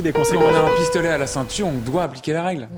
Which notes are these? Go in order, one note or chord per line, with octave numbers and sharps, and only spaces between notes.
A#4
A#4
B4
A#4
B4